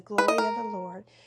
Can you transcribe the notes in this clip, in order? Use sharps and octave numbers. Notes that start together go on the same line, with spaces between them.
B4
D#5
A#4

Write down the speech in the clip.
glory of the Lord